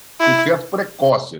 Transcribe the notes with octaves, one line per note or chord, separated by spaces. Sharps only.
E4